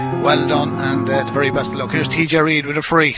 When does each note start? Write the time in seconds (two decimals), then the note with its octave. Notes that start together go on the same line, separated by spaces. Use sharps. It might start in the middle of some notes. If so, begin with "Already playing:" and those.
Already playing: C3 G#5
0.12 F3
0.32 C3
0.52 A2
0.72 F3
0.93 A2
1.13 A2 G#5
1.33 F#3
1.53 A2
1.74 G3
1.93 C3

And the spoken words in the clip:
well done and uh, the very best of luck. Here's TJ Reid with a free.